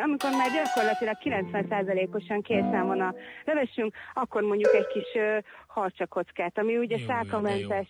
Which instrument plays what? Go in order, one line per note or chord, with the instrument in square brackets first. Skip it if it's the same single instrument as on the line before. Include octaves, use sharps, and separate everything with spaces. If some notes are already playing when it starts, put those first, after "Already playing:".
[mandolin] F#4
B5
G4
F#5
F#4
[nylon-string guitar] F3 A4
G3 B3 D#4 A4 B4 F5
[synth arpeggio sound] A4 B4 C5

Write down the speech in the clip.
amikor már gyakorlatilag 90%-osan készen van a levesünk, akkor mondjuk egy kis ö, harcsakockát, ami ugye Jó, jó, szálkamentes